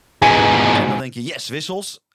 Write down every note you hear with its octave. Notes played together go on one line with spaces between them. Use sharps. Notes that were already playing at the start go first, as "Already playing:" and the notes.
G#2 B2 G#5